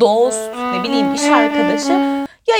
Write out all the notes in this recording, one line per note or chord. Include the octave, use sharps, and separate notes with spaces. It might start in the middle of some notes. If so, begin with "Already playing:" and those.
A3
B3
C#4
D4
D4
C#4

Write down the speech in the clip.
dost, ne bileyim iş arkadaşı ya